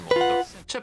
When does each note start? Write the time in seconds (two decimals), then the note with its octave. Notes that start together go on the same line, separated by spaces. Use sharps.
0.11 B4
0.16 F4
0.21 F#5